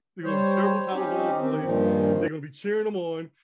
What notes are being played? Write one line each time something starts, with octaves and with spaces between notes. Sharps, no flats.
G3 C5 C#5
C4 C#4 D#4 G4
D#3 C4
G2 A#2 D#3 F3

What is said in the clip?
know terrible towels all over the place. They're gonna be cheering him on.